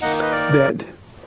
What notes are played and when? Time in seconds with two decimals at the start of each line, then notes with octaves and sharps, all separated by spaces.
0.01 D#3 A#3 D#4 D#5 F#5
0.21 B4 D#5
0.31 A#4 D5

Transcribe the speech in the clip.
that